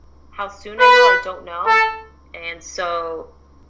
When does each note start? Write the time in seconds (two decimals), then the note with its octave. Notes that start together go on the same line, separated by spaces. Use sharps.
0.80 B4
1.67 A4